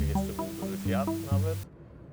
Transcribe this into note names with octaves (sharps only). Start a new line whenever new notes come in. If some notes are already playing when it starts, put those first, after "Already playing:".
Already playing: D2
G3
E4
G3
G2
E4
G2